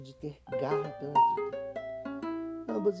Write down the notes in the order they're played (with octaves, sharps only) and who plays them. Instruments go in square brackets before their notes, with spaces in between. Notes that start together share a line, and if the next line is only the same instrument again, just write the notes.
[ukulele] C5
G#4
D5
A#5
G#4
C#5
E5
C#4
E4
D#4